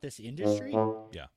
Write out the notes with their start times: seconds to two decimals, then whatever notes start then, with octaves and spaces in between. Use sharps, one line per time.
0.42 G#2
0.73 A2